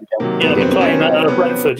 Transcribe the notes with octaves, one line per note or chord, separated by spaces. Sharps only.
C3 D#3 F#3 A#3
B3
C4
C#4
C#4
B3